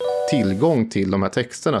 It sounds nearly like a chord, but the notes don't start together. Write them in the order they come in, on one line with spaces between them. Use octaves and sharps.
B4 D5 F#5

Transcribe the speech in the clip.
tillgång till de här texterna.